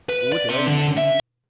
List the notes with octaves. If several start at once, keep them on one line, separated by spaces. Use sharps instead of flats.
B4
D5
C3 C6
D3
E5